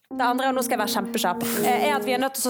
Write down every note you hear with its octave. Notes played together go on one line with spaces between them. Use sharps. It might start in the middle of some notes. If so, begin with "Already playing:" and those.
C4
A#3
A#3
A#3
A#3
G#3